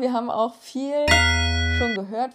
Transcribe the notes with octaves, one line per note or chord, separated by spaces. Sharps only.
E2 F5 A#5 F#6 B6 D#7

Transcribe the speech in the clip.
wir haben auch viel schon gehört